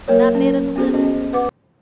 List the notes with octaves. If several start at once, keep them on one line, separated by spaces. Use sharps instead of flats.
F#3 A#3 A#4 C#5
C#4
B3 C#4 F#4 G#4 A4 C5
C#4 D#5
B4 F#5 D6